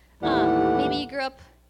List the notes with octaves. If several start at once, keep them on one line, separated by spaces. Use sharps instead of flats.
D#2 A2 E3 G3 A3 F#5